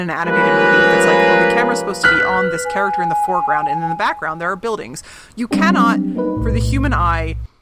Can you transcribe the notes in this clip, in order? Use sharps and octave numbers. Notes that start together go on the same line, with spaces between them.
F3 G3 G#3 A#3 C#4 B4
B4 F6 F#6 B6
G#5
F#3 G3 C4 D4 G4
A#3 D#4 B4
B1 A2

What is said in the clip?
an animated movie if it's like, oh, the camera's supposed to be on this character in the foreground and in the background there are buildings. You cannot for the human eye,